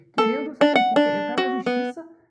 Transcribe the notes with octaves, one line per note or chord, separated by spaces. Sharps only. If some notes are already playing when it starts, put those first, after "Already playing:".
A4
D4
F#5
D4
F#4
B3